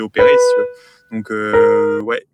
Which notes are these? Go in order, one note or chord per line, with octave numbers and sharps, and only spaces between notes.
B4
A#4